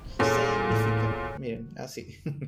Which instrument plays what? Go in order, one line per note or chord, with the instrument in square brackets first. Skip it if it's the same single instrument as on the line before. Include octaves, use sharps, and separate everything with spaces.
[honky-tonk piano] E2 A#2 [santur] C#4 G#4 A4
[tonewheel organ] A2